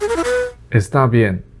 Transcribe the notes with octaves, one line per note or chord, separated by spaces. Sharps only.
G#4
A#4
E4
B4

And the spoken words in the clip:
Está bien,